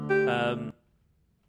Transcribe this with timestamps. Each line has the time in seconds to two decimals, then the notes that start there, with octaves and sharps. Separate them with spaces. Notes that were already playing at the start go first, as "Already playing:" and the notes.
Already playing: D2 D3
0.10 G4